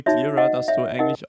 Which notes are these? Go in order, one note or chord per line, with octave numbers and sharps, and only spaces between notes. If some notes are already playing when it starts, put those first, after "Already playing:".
D#4 F#4 C#5 E5
D#5 F#5
C#5 E5
D#4 A#4 D#5 F#5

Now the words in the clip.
clearer, dass du eigentlich